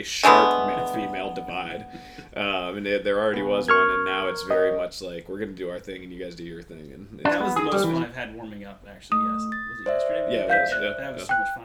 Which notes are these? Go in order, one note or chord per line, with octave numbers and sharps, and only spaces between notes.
D3 G#3 A3 B3
C#3 B3
A#4 C#6 F6 G#6
G4 A#4 C#5 D#5
D4
B3
G#4
G3
E3
A3 D#6
A6
C5 D5 E5
F5 G6 B6
F#6
G5 F#6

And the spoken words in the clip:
a sharp male female divide. Um, and there, there already was one, and now it's very much like we're gonna do our thing and you guys do your thing. And it's That was the most totally- fun I've had warming up. Actually, yes. Was it yesterday? we Yeah, did it that? was, Yeah, yeah, that was yeah. so much fun.